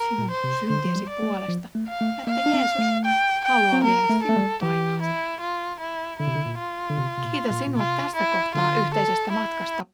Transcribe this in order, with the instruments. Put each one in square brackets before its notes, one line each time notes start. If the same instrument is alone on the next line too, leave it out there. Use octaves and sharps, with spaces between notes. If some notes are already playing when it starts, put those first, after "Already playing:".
Already playing: [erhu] A#4
[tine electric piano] A#2
[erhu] C5
[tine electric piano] C3
[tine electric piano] D3 [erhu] C5
[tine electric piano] F3
G3
[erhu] D5
[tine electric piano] A3
F3
A3
[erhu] F5
[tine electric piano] A3
[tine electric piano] A#3 [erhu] F5
[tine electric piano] D4
C4
A3
[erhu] G5
G5
[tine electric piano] C4
[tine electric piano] A#3 [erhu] A#4
[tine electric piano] A3
[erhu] A4
[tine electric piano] A3
G3
[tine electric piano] E3 [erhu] G4
[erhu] E4
F4
E4
[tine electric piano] D3 [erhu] E4
[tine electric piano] C3
D3
A#2
[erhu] F4
[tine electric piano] D3
C3
C3
A#2
A#2
A#2
[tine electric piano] C3 [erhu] F4
[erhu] E4
[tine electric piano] D3 [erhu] F4
[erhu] A4
E4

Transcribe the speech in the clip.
sinun syntiesi puolesta ja että Jeesus haluaa viedä sinut taivaaseen. Kiitän sinua tässä kohtaa yhteisestä matkasta